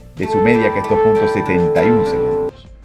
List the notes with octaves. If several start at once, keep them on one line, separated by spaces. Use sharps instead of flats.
A3
E4 G4 D5
A3
E4 G4 D5
D3
G3 C4 F4 A4
D3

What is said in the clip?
de su media que es 2.71 segundos.